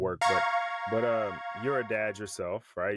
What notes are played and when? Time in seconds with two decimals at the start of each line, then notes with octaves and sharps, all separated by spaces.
0.21 F5 A#5 C#6 G#6